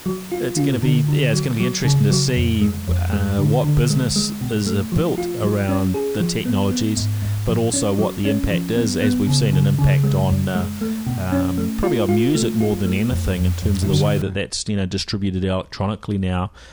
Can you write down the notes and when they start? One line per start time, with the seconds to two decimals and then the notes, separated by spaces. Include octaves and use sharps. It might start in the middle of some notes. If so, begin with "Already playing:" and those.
0.06 F#3
0.32 F4
0.57 F4
0.83 D3
1.08 D3
1.34 F#3
1.60 F#3
1.85 C#3
2.10 F#3
2.36 F2
2.62 G#3
2.88 F2
3.13 G#3
3.39 D3
3.64 D3
3.90 G#3
4.16 G#3
4.41 B2
4.67 A3
4.92 F3
5.18 F4
5.43 F#3
5.69 C#4
5.94 G#4
6.20 F3
6.45 B3
6.71 B3
6.97 G#2
7.22 G#2
7.48 F3
7.74 C#4
7.99 F#3
8.25 C#4
8.51 F3
8.76 B3
9.02 B3
9.27 C#3
9.53 C#3
9.79 C#3
10.04 G#3
10.30 F#2
10.55 G#3
10.81 A3
11.07 B2
11.32 C#4
11.58 A3
11.84 F4
12.09 F4
12.35 A3
12.61 F4
12.85 A3
13.11 F2
13.37 F2
13.62 F2
13.88 D3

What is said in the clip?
it's mm. going to be yeah, it's going to be interesting to see uh, what business is built around the technologies, but also what the impact is, as we've seen an impact on uh, um, probably on music more than anything in terms of Absolutely. the way that that's you know distributed electronically now,